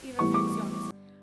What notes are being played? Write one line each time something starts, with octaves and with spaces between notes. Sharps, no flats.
A2 E3 G3 B3 C#6
D6